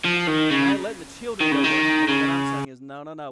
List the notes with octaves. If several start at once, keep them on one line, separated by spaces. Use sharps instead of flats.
F3
D#3
C#3
D#3
C#3
D#3
C#3